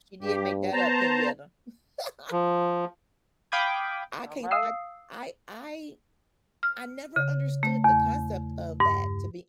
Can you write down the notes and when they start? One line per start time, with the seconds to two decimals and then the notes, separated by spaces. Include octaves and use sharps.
0.23 G2 G4
0.73 B3 C5 A5 A#5
2.32 F3
3.52 F5 G5 B5 D6 D#6 G#6
4.51 F5 D#6 E6 C7
6.63 F6
7.16 C#3
7.63 A3
7.84 E2
8.80 G2